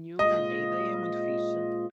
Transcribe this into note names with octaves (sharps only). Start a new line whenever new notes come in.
A#2 G#3 C4 F4 D#5